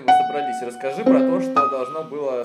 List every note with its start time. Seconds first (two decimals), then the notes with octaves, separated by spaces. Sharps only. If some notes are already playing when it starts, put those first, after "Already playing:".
0.08 F#5
1.06 C4
1.57 D#6